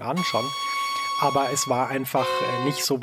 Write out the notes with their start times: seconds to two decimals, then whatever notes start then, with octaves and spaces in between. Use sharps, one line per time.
0.17 C#6
2.16 F#4 C5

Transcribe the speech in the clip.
an schon, aber es war einfach äh, nicht so,